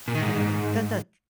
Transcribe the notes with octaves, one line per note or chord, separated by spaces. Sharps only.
A#2
D#3
G#2